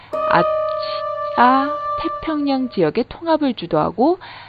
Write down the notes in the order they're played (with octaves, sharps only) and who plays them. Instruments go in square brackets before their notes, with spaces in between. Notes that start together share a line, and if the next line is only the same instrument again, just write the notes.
[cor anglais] D5 [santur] D#5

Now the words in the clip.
아시아 태평양 지역의 통합을 주도하고